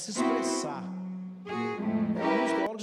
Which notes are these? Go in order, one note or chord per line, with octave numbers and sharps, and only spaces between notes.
B3 C4 E4 F#4 C5
F#3
A#2 F#4 G#4
F2 A2 G#3 A3
C#4 E4 G4 A#4 B4